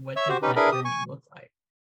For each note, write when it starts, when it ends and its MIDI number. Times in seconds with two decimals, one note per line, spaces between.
0.16 0.28 73
0.16 0.28 76
0.16 0.28 88
0.29 0.37 66
0.29 0.37 67
0.29 0.37 72
0.42 0.51 61
0.42 0.51 63
0.42 0.51 67
0.42 0.51 71
0.56 0.70 62
0.56 0.70 64
0.56 0.70 68
0.56 0.70 70
0.56 0.70 71
0.56 0.70 83
0.72 0.80 67
0.72 0.80 87
0.85 1.03 80
0.85 1.03 85